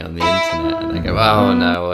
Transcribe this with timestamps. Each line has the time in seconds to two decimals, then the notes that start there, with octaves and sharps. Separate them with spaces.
0.21 E4
0.63 E4
1.02 G#1
1.38 B3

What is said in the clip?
on the internet and they go Mm-hmm. oh no